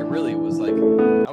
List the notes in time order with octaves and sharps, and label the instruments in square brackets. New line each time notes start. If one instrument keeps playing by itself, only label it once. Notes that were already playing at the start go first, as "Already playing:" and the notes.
Already playing: [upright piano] E3 D4
E3
E3
E3
A3
C#3
A3
C#3
B3